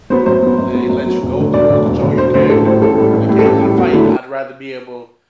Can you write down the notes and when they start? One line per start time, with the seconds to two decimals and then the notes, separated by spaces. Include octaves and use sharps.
0.10 F#3 B3 C5
0.26 F#2 C5
0.42 F#3 B3
0.58 F#2
0.74 F#3 B3
0.90 F#2
1.06 F#3 B3
1.22 E1
1.38 D2 D3 F#3
1.53 E1 D5
1.69 D2 D3 F#3
1.86 E1
2.02 D2 D3 F#3
2.17 E1 C5
2.34 D2 D3 F#3 C5
2.50 A1 A4
2.66 A2 C5
2.69 G3
2.82 A1 A4
2.98 A2 G3
3.13 A1
3.29 A2 G3
3.39 A4
3.46 A1 G4
3.61 A2 G3
3.78 E2 F#4
3.93 D3 F#3 A3 E4